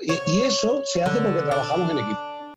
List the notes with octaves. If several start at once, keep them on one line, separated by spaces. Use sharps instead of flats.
C#5
D3
D4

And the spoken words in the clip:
Y, eso se hace porque trabajamos en equipo.